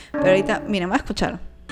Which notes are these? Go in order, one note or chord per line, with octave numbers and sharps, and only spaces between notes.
D3 C#4 D4 E4